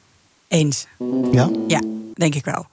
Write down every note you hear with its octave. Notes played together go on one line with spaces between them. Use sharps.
B2
C3
B2
A#2
A2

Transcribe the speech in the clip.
Eens. Ja? Ja, denk ik wel.